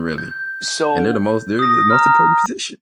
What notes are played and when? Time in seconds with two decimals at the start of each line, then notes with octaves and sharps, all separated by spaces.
0.18 G6
1.59 D#6 A#6
1.90 A#5 F6